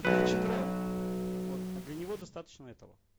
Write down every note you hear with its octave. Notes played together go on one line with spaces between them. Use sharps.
B1 F#3 B4